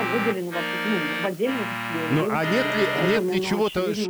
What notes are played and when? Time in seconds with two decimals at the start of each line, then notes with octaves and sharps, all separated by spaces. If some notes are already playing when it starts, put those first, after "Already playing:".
Already playing: A#2 F3 C4 G4
0.50 F3 A#3 D#4 A#4 D5
1.44 A#2 G3 A#3
2.39 C3 G3 D4 G#4 D#5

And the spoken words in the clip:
выделены в, ну, в отдельную категорию. Ну, а нет ли, нет ли чего-то, очевидно...